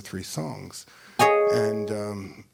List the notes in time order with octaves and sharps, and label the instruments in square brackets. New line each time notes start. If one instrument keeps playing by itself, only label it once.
[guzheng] G#4 C#5 D#5 G#5